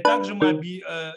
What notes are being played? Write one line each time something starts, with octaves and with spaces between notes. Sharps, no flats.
D4 B4
D#3